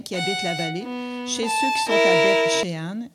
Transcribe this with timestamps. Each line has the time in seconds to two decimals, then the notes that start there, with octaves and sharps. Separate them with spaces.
0.15 F#5
0.82 B3
1.44 A5
1.88 E4 A#4